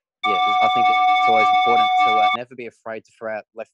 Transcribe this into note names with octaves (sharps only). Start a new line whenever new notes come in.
F#5 D6